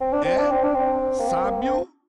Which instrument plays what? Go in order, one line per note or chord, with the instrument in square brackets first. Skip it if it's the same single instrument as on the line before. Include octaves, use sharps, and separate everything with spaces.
[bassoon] C4
D4
C4
D4
C4
D4
C4
A#3
C4
A#3
C4